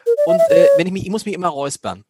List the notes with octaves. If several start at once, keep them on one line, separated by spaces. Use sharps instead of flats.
A#4
D5
E5
E5
C#5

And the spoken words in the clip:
Und äh, wenn ich mich, ich muss mich immer räuspern.